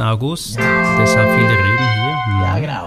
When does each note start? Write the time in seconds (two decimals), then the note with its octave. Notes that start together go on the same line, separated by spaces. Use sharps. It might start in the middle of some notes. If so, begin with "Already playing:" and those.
0.58 F3 A3 G4 C5
1.78 F#5 C6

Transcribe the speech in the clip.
August, ja. deshalb viele Reden hier. Mhm. Ja, genau.